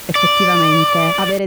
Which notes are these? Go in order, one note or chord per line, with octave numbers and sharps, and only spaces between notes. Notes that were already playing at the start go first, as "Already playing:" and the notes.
D5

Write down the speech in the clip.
effettivamente avere